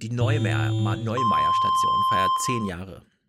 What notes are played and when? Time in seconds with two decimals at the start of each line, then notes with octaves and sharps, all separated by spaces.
0.21 A2
1.17 C6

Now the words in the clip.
Die Neumeier, Neumeier Station feiert zehn Jahre